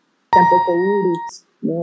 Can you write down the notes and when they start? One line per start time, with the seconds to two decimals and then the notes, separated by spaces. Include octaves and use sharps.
0.33 A#5